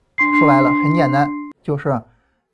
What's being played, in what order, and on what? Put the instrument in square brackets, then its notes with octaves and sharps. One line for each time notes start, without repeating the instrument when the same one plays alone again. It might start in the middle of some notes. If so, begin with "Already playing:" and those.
[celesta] D4 C6 C7